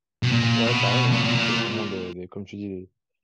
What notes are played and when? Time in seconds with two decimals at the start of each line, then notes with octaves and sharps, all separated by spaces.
0.23 B2
0.32 A#2
0.66 B2
1.12 A#2
1.24 A#2
1.35 A#2